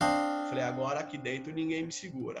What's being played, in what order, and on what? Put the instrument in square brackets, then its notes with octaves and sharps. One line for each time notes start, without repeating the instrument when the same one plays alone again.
[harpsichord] C4 D4 C5 D#5 F5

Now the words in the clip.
eu falei, agora aqui dentro ninguém me segura.